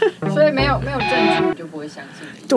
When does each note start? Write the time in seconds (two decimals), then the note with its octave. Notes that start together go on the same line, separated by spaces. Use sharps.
0.22 D#3 G3
0.59 A#1 C3
1.00 D#2 E4 F#4 G#5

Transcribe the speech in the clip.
所以没有没有证据，你就不会相信。